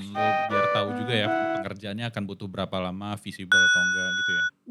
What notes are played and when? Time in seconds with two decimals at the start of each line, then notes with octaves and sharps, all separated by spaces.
0.16 D#5 G5
0.51 B4 D5
0.87 B3
1.24 E4 F#5
3.52 F#6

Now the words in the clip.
Dan lo biar tahu juga ya pengerjaannya akan butuh berapa lama visible atau enggak gitu ya.